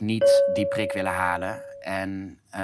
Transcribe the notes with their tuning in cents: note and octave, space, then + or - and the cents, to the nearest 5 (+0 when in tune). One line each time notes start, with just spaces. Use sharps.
C#5 +15